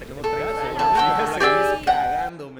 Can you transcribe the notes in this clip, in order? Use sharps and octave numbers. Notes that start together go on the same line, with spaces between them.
A4
A4
F#4 G5 E6
G4 G#4 D5 E6
F#5 G5